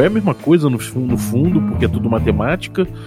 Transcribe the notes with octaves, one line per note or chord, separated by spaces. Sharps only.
G#2
G#3
E2
G#2
D#2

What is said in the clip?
É a mesma coisa no, no fundo, porque é tudo matemática,